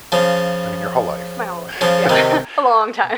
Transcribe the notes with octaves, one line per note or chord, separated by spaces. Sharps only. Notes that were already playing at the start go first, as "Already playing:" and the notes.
C#3 F3
C#3 F3
C3 D#3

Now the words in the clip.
I mean, your whole life. My whole life, yeah, a long time.